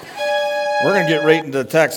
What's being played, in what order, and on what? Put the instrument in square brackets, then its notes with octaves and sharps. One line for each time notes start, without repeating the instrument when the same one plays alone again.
[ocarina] D5 [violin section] G#5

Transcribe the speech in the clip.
We're going to get right into the text.